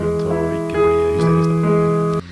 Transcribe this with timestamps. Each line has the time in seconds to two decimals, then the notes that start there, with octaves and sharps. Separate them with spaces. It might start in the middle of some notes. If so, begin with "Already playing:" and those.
Already playing: E3 G#3
0.30 E4
0.74 G#4
1.19 E3
1.63 G#3